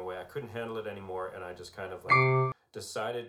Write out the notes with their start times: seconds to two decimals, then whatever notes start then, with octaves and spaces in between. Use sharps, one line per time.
2.09 C3 D6 C7 C#7